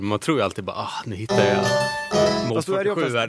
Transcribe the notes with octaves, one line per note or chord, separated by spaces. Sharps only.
B2 G3
D4 D5 C6
A5
C#2 F#2 E3 D#5
E4